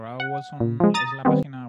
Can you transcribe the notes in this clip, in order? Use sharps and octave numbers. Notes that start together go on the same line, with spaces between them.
F#5
A#2
F3 G#3
A#5 D#6 A6
D#3 G3 B3 C4